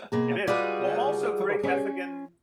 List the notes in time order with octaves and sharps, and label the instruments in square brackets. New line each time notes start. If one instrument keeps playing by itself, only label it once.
[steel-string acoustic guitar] B2 A#3 G#4
[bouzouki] G3 G#3 G#4 [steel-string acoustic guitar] F4 F#4 B4
[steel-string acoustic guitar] C#4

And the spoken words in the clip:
It is. Yeah, oh, also Greg player. Evigan.